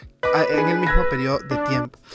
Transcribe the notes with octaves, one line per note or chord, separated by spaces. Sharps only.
B4 D#5 D6
D4 G#4
E6 G#6 A#6
D4